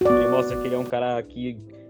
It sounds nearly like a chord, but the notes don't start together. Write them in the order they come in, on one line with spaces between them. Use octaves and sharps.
F#4 D5 B3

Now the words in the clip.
Ele mostra que ele é um cara que